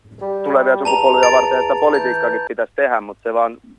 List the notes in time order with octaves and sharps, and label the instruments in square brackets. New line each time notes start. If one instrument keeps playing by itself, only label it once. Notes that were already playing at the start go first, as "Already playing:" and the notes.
[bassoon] G3
[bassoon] E2 [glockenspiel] A5 A#5 F7
[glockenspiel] A6 D7
[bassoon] E3 [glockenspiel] G6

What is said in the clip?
tulevia sukupolvia varten sitä politiikkaakin pitäisi tehdä, mutta se vaan